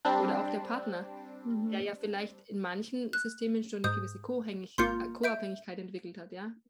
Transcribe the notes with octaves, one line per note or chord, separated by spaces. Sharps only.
G3 C4 D4
F#6
G#2 D#6 G6
G#1 A#3 F4 C6 G6 C#7
E5 G6 D7